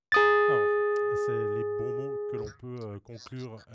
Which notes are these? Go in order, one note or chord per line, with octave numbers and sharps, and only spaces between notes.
G#4 D#6 A6